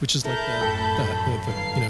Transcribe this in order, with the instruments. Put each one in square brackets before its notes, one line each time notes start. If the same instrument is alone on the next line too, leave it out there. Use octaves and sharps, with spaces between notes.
[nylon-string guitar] E4 A4 [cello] A#4 [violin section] A5 B5 G6
[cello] F#2 [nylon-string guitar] A2 G5 [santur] A4
[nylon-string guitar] G2 D#3 [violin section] F5 C7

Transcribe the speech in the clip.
which is like the the the, the you know